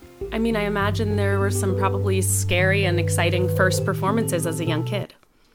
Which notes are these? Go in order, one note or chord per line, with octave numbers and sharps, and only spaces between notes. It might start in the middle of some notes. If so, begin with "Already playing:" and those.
A1 G4
E3
G2
G2 A4
G4
B3
G4
F#3 B4
A4
G2
F#3
D#3
C5
G2 B4
F#3
B4
D#3
C5
A4
A2 G4
C4
A4
F#3
A4
B2 A4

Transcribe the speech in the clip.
I mean, I imagine there were some probably scary and exciting first performances as a young kid.